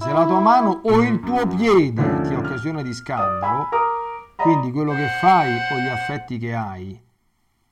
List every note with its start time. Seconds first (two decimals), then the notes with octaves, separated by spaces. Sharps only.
0.01 E4
0.89 A#2
1.23 F#2
1.97 D#2 D3 F3 A3 C#4
2.44 F6
3.17 D5 D#6
3.42 G#5 B5 E6
3.72 A#4 A#5 D6 D#6
4.39 D5 D#5 A#5 B5
4.91 C5 F#5